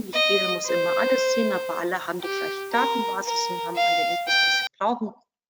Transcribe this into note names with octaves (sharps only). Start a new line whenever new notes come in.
D#5
C5
G4
A#4
A#4
F5
G5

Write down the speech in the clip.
Nicht jeder muss immer alles sehen, aber alle haben die gleiche Datenbasis und haben alle Infos, die sie brauchen.